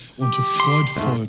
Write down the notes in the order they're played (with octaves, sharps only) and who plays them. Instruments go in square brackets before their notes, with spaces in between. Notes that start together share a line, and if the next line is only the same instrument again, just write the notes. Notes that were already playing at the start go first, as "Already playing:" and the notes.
[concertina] G4
[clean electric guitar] C6
[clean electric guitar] C2 G#2 [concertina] A3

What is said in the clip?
und freudvoll.